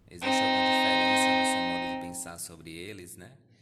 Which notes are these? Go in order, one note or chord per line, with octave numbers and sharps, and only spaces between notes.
C4 D#4